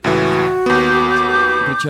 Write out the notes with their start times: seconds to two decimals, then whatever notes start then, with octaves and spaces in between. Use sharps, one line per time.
0.04 C#2 A2 E3 F#4
0.66 D#2 B3 D6 G6